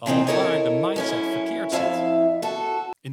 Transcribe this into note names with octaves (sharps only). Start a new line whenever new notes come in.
C3 E3 C4 D#4
E4 A4 A#4 C#5 D#5
F#2 C#4 E4
F2 E4 E5 F5
F#4 A4